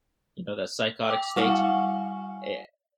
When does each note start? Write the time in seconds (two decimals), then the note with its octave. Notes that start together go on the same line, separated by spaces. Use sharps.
1.09 G5 D6
1.36 G3 F#4 F5 G#5 C#6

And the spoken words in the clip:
you know the psychotic state. Eh,